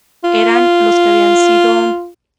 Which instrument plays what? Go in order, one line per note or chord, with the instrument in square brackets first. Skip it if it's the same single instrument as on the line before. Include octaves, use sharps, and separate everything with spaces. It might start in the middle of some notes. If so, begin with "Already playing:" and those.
[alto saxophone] F4